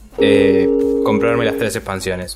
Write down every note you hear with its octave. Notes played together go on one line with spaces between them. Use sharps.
C#4 G#4 A#4